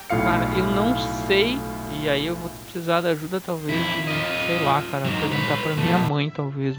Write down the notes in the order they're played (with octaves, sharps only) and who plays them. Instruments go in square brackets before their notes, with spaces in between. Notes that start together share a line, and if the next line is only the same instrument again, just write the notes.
[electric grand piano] B1 A2 F4 F5 C#7
[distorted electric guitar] F2 E4
F4 D#5
G#2 F#3
B4 C#5
B2 A3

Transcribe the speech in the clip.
Cara, eu não sei E aí eu vou precisar da ajuda, talvez, de, sei lá, cara, perguntar pra minha mãe, talvez.